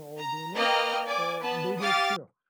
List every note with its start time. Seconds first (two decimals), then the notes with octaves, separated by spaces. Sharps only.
0.18 A#5
0.54 A#3 B4 D#5 G5 A#5 F6
1.05 D5 G#5 D6
1.41 B3 B4 A5
1.80 G4 F5 D6 D#6 F6 A6